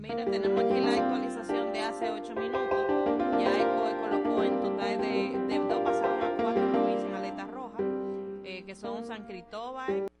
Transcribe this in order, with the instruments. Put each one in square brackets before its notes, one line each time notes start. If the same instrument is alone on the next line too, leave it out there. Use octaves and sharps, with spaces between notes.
[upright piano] A#3
G3
G3
A#3
G3 C4
A#3 D4
C4 F4
D4 G4
F4 A#4
G4 C5
G4 C5
G4 C5
D4 G4
A#3 D4
C4 F4
A#3 D4
G4 C5
F4 A#4
D4 G4
A#3 D4
G3 C4
A#3
G3
A#3
G3 C4
A#3
G3 C4
G3 C4
D4 G4
F4 A#4
F4 A#4
G4 C5
F4 A#4
A#3
G3 C4
A#3 D4
G3 C4
A#3
G3